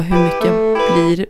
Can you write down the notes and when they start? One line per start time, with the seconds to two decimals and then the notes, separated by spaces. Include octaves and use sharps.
0.10 E4 G4 B4
0.41 A3
0.74 E4 G4 B4